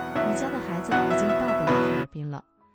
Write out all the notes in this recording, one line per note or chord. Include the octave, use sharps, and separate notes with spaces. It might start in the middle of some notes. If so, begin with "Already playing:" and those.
Already playing: E2 B2 F#3 F#5
E2 B2 F#3 E5
E2 B2 F#3 F#5
E5
E5
E5
E2 B2 F#3 B4